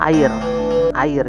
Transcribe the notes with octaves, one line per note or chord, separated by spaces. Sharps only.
A2 C5
E3
E3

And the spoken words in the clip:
air air